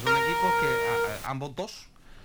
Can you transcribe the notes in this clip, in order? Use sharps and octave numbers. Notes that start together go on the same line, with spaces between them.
A#4